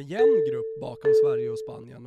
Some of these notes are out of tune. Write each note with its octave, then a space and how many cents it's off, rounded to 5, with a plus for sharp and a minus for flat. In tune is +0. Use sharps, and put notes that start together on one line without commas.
A4 +20
A4 -10